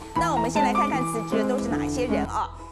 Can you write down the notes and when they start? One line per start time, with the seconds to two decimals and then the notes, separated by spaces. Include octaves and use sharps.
0.16 E3 B5
0.36 A#5
0.55 G#3 C4 A5
0.75 D6
0.93 E3
1.32 G#3 C4
1.70 D3
2.09 G#3 C#4